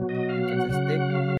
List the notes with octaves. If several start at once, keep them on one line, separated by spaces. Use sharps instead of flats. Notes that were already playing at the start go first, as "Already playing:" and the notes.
Already playing: B2 F#3
D#5
F5
F#5
C#3 F#3 F#5
F5